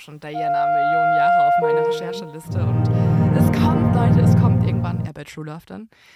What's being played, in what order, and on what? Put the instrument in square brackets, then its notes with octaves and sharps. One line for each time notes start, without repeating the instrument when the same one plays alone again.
[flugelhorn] F5
A#4
[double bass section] A#1 G2 D#3 F3 A#3